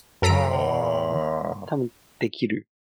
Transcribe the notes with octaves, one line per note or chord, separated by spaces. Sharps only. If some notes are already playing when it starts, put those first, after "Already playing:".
F#2 A4 A#5 B6 D7